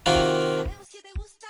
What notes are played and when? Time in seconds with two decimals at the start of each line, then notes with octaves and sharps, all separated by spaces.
0.06 C3 D#3 A#3 F4 F#4